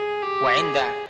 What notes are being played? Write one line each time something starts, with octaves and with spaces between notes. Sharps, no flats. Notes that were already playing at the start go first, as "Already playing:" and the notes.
Already playing: G#4
G4
G#4